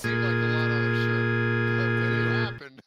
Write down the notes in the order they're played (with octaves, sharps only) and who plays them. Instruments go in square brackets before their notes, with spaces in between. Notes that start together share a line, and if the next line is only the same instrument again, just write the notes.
[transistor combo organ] A#2 G#4